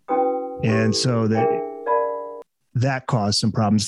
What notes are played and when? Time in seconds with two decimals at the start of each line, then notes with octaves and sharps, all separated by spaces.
0.08 C#4 E4 F#4 B4 G5 D#6
0.67 E4 G4 A4
1.35 D4 G#4 A#4 E5 G5
1.86 A#4 D5 F5 A5 B5